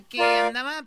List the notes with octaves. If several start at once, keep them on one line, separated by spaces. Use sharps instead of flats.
F4 A#4 D5 F5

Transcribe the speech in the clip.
que andaba